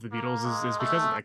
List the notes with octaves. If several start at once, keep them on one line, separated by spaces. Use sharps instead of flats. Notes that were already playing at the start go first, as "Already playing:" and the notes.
A#3
G#3
A3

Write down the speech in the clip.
the Beatles is, is because of that